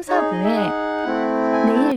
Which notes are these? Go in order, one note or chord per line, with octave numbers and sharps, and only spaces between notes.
D#4 G#4 C#5
D#5
E5
F#5
A3 C4 E4
G#5
A5